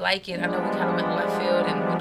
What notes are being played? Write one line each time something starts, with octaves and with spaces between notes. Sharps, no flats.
F3 G3 G#3 B3 D4